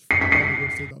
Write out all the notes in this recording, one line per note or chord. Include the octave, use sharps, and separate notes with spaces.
C7
B6
C7